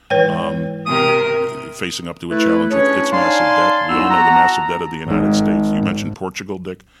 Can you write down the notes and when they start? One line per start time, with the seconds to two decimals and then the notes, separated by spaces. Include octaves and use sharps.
0.10 G#2 E3 B4 C#5 G5
0.86 C3 A#4 D#6
2.30 A3 E4 A4 B4
2.71 C#4 D4 G#4 B4 C#5
3.13 D#4 D5 F5 G#5 A5 C6
3.89 C2 B3 D#4 E4 F#4 E6
4.10 B3 F#4 F#5 A5 A#5
5.07 G#1 G#2